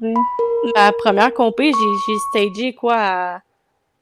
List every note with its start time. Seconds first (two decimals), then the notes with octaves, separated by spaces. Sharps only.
0.16 B5
0.39 A#4
1.74 C#6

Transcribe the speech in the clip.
hein. Ma première compé, j'ai, j'ai stagé quoi à